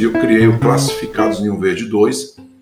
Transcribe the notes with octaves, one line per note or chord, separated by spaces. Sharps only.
E4
A#2
C#3
A4
E4